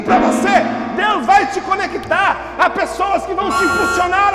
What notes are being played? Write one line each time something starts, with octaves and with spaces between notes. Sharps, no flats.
A2 A#3 C4 D#4
F#4 C#6 F6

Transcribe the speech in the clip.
para você. Deus vai te conectar a pessoas que vão te impulsionar